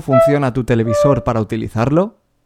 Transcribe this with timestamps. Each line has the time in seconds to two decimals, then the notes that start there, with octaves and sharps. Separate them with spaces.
0.11 E5
0.87 D5